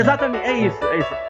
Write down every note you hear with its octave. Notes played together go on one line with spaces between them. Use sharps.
C#5 E5
B4 D5
F#4 A4
G#4 B4
A4 C#5
B4 D5
C#5 E5
E5